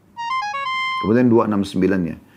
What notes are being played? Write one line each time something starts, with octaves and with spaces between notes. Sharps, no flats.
A#5
C6
G#5
C#5
C6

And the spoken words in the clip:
Kemudian 269-nya.